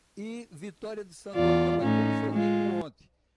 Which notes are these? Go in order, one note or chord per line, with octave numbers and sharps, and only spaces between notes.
E2 F4 D5
A2 C#4 D#4
G#3 F4